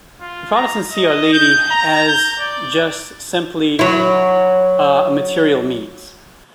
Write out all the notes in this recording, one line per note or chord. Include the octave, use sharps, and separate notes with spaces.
F4
A#5
D#5
G6
A#5
G6
D5
F#3 E4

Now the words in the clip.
The Protestants see Our Lady as just simply uh, a material means,